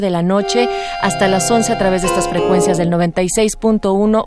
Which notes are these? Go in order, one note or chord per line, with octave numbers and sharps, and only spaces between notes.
G4 F5 G5
C3 E3
C#2 F4 B4 C5
D#2 A2 F3 D4 G#4